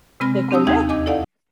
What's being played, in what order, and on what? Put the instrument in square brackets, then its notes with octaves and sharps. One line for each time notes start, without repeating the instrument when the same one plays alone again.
[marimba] C3 G#3 C4 B5 F6 A#6
C4 D4 G4 A5 D#6 E6
D#2 D#4 F5 A5 G6 G#6
E2 D#5 G#5 D6 G6
E4 A4 D5 F5 F#5 G#5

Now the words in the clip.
de comer.